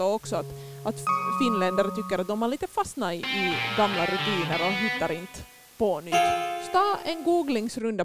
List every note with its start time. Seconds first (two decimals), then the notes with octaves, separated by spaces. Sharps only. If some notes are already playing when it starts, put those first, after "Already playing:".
0.22 C#3
1.07 F#3 C#6 D#6
3.24 C4
3.51 A#2
3.94 G3
4.19 D3
4.53 B3
6.12 F4 G#4 A4 F5 G5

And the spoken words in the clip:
och också, att, att finländare tycker att de har lite fastnat i, i gamla rutiner och hittar inte på nytt. Ta en googlingsrunda